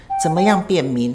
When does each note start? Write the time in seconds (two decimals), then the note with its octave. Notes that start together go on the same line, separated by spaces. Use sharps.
0.10 G5
0.36 G5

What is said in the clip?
怎么样辨明？